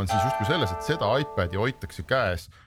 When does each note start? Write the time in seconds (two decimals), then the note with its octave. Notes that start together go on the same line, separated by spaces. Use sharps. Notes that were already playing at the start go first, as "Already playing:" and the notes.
0.09 A3 D4 G5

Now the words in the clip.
on siis justkui selles, et seda iPad'i hoitakse käes